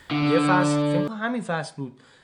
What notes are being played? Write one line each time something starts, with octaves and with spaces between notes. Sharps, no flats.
D3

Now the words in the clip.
یه فصل فکر کنم همین فصل بود.